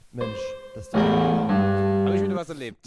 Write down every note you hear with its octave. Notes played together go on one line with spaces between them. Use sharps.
C5
A1 E2 A2 A#4 G5
G2